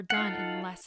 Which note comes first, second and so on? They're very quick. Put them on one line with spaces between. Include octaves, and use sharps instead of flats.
F#5 F5 D#4 F4 A4